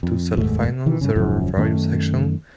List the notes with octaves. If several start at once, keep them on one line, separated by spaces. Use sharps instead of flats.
F2
F1 D#2 G#2 A3
D#3 E3
G2 C#3
D#1 F#2 C#3 F3
F#2 D#3 A3 C#4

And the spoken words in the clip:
to self-finance their various actions